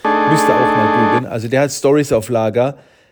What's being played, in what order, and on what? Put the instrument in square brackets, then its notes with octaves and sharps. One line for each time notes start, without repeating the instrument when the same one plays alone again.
[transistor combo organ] A3 D4 D#4 G#4 A4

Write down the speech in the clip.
Müsste auch mal googeln. Also der hat Stories auf Lager,